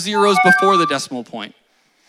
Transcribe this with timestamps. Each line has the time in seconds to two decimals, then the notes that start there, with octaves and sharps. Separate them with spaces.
0.14 A5
0.24 D6
0.35 F#5
0.46 G6
0.56 D6